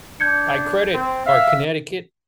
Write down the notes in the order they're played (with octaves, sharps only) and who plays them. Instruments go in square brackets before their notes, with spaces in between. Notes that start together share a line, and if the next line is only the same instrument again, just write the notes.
[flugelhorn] D4 [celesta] G6 G#6 C#7
[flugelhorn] C4
[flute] E5 [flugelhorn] F5